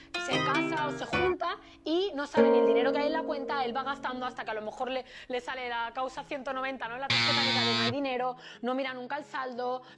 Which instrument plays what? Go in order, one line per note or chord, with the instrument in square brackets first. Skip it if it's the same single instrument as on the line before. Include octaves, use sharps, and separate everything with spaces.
[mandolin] F4
[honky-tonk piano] C3 D#3 [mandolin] C5 D#5 B5
[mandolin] E4
A#3
[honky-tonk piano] D2 C#6 D7 [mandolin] F#4 B4 D5
[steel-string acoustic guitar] A#3 C#4 A#4 C5 D#5
[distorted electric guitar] A#2